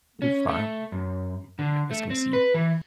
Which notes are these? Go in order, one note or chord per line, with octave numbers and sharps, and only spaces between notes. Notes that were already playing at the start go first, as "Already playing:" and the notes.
C#4
A3
F#2
D3
A3
C4
B4
E3